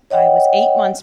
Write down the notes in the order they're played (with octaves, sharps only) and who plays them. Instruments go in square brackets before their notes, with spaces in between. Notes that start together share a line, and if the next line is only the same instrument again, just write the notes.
[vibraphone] C#5 D#5 F#5 G5